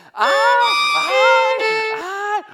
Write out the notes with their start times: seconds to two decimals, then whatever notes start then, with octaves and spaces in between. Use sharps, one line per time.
0.23 C#5 A6
0.62 D6 D#6
1.11 C5
1.60 A4